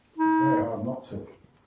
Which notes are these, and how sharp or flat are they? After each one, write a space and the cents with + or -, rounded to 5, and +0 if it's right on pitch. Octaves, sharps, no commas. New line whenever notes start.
D#4 +45